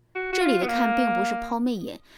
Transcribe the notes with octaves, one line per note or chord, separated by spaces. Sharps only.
F#4
F#4
F4
B3
A#3